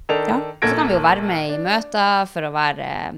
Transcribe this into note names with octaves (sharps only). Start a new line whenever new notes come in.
D#3 D4 A4 F7
A#1 A#3 A4 G#6 A#6 D7
D4